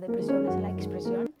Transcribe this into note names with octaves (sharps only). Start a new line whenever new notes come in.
A#3 A#4
D#3 G#3
C#4 C#5
F#2 F#4
D#3 G#3
A#3 A#4